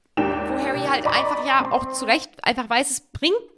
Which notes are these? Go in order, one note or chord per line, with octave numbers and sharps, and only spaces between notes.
G#1 D#2 D4 G4 G5 E7
D5 D#5 A#5 B5 C#6 D6
C4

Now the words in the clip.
wo Harry halt einfach ja auch zu Recht einfach weiß, es bringt